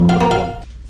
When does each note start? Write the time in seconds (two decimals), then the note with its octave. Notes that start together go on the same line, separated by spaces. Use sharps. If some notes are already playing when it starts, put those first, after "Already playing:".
Already playing: F2
0.09 F5
0.21 A#3
0.31 F5